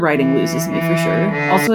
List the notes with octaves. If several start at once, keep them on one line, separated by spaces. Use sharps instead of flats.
E3
E3
D3